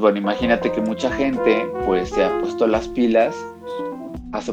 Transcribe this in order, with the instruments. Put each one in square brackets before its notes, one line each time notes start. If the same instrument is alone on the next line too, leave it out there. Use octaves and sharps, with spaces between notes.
[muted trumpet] B3 [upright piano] C5
[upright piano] C5
[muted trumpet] D#4 [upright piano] C5
[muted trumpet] E4
[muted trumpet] F4 [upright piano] B4
[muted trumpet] F#4
[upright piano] G4 [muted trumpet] G#4
[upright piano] F4
F4
[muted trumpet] A#4
B4
[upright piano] E4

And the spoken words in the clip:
bueno, imagínate que mucha gente pues se ha puesto las pilas hace